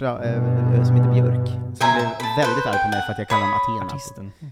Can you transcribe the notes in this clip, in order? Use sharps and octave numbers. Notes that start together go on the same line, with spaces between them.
G2 B2
C5 E5 G#5 A#5
E5
A5 B5
B4 C5
G5
F#5
C#5 B5 D#6